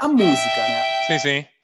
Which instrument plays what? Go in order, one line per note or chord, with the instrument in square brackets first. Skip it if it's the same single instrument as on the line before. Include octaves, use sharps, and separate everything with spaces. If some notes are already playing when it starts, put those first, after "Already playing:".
[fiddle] E5 G5